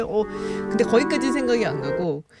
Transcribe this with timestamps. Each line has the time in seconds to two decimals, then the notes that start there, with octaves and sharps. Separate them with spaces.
0.17 D3 G3 A#3 D4 F#4 G#4
0.34 G4 A4
0.50 G4 A4
0.66 F4 G4
0.82 E4 F#4
1.48 E3 G#3 C4 D#4
1.64 G4 A4
1.80 A#4 C5